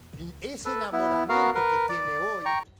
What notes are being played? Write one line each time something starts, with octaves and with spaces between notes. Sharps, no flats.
A4 B4
B3 E4
B3 F#4 A#4 F5
A#4 B4
D5
G5 A#5 C#6